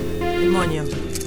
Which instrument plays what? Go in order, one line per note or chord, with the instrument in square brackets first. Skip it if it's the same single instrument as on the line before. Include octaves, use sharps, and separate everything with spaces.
[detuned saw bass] F4